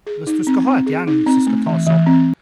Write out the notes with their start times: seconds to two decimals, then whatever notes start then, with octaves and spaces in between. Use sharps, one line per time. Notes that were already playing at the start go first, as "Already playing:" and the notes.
0.07 G#4
0.27 D#4
0.47 C4
0.67 C4
0.87 G#4
1.07 D#4
1.27 C4
1.47 A3
1.67 E3
1.86 E3
2.06 C4